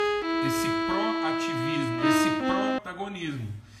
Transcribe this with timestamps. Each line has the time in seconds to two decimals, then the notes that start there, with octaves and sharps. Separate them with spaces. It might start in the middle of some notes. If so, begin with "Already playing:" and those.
Already playing: G#4
0.26 E4
2.00 D#4
2.43 C4